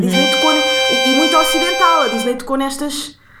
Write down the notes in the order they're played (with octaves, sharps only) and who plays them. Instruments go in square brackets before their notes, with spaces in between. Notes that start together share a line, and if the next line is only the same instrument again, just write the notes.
[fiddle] C5 G5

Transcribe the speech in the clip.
Disney tocou ne- e, e muito ocidental. A Disney tocou nestas